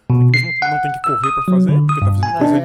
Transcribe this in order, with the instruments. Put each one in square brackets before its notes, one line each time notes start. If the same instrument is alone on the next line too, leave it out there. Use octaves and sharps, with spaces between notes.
[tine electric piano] B2
C7
F#5
E6
D#6
F#3
D3
D#6
G2
G#5
D4